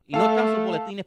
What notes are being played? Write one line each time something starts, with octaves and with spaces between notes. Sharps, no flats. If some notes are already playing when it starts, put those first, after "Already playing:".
A3 A4 F5